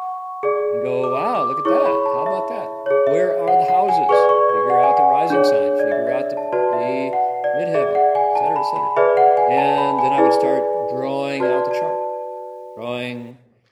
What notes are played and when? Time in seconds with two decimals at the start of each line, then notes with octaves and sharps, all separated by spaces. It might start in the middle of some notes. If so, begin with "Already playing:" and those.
Already playing: F#5 C#6
0.43 G#4 D5
1.04 D6
1.35 D6
1.65 E4 G#4 C#5 C#6
1.86 B5
2.06 A5
2.26 E5
2.86 G#4 C#5
3.07 E5
3.48 F#5
3.68 F#5
3.89 G#5
4.09 G#4 B4 D5 C#6
4.29 C#6
4.49 D5
4.70 F#5
4.83 G#5
4.97 F#5
5.30 D4 G#4 C#5
5.80 D5
5.92 E5
6.07 E5
6.37 A5
6.53 F#4 B4 D5 A5
6.73 E5
7.13 F#5
7.44 D5
7.74 G#4 D5 E5
7.95 F#5
8.15 G#5
8.35 A5
8.56 B5
8.76 B5
8.97 G#4 B4 D5 E5
9.17 F#5
9.37 G#5
9.57 A5
9.78 B5
9.99 G#5
10.18 E4 G#4 B4 D5
11.40 F#4 B4 D5 A5
11.71 A5